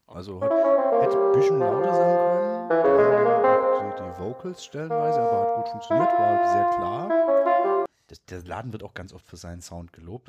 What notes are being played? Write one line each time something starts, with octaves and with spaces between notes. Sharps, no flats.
C#4
E4
C#4
C4
A#3
G3
F3
G3
F3
E3
C#3
G#3
G#3
A#3
C4
A#3
E4
F4
E4
C#4
F4
G3